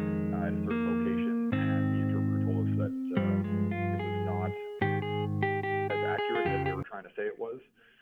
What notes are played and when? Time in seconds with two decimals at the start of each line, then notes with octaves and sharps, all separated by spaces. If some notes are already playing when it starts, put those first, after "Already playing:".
Already playing: F2 D#3 G#3
0.71 A#3
1.52 G#2 D#3 C4
3.17 G2 F3 G3
3.44 G#3
3.71 F4
3.99 G#4
4.81 G#2 D#3 G4
5.02 G#4
5.43 G4
5.63 G4
5.90 G#4
6.18 G#4
6.35 F4
6.45 F2 C#3 F3 G4
6.66 G4